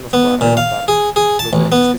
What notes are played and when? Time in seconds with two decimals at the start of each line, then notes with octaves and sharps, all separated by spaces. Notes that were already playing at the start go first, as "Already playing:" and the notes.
0.13 B3
0.41 A#2
0.57 F5
0.88 G#4
1.16 G#4
1.39 A5
1.53 A1
1.72 B3